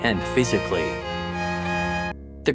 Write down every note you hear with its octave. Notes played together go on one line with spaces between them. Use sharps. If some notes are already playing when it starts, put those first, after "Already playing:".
Already playing: A#2 F3
G#4 C5
A#4 D#5
A#4 D#5
F2 F3 G#4 C5
D#5 G#5
D#5 G#5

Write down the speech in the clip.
and physically, the